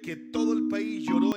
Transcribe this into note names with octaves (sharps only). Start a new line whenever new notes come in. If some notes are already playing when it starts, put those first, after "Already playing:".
Already playing: B3 D#4
B3 D#4
A#3 C#4